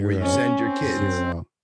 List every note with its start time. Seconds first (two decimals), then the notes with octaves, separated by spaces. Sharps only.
0.21 C#4
0.60 C4